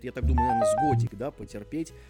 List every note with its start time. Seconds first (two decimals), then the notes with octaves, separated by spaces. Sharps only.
0.23 D2
0.38 A5
0.49 G5
0.62 D#5
0.78 G5
0.92 A#2